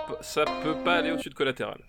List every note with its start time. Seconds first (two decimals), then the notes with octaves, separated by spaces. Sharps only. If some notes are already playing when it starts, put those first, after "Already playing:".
Already playing: D#4
0.46 C4 F4
0.85 C4
0.92 D4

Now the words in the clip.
ça peut pas aller au-dessus de collatéral.